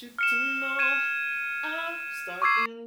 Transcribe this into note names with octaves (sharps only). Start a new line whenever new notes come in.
F6 C#7 E7
G#6 D#7 E7
C#6 D6 E6 G#6 C7